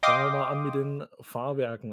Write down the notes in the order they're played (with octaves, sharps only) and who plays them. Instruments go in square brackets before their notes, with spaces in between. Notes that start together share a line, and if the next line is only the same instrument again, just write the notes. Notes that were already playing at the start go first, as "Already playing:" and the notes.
[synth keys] D#5 F5 G5 C6 D6 D#6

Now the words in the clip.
Fangen wir mal an mit den Fahrwerken.